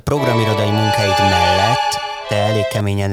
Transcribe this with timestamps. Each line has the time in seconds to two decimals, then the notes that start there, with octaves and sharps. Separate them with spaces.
0.17 E4 F#4 A4 D5 E5
0.68 G#4 D5 G#5 A5 D6 F#6
2.23 C5 E5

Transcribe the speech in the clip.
programirodai munkáid mellett te elég keményen